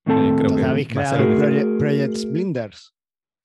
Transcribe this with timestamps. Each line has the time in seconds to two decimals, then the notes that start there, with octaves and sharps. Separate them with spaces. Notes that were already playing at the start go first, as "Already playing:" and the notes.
0.06 D#2 A2 C4 A4 A5
1.19 A3 F#4 G#4 A#4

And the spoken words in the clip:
Eh, creo que habéis va creado el Proye- Project Blinders.